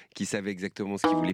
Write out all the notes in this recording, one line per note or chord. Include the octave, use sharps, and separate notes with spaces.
E3 D#4